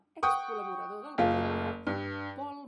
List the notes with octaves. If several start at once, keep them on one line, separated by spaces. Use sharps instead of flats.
F#5 G5 C#6 D#6
F#1 F4
G2